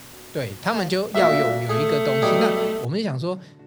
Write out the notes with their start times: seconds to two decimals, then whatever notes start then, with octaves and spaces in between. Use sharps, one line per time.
1.15 D2 A#2 E5
1.69 A3 G#4
2.22 B1 G3 G#4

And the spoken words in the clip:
对，他们就要有有一个东西。那我们就想说，